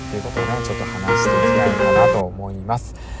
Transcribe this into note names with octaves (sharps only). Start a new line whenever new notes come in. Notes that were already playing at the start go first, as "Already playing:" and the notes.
Already playing: C3
A#2
A#2 A#4
G#3 C5
A#3
G#3
G#3
G3 C5
F3